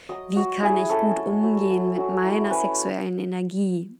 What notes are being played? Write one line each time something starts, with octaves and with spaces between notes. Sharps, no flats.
F#3 D#5
F#3 F#4
E4 G#4
C#4 A4
F#3
F#3
F#3
F#3
E4
C#4 B4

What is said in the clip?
Wie kann ich gut umgehen mit meiner sexuellen Energie?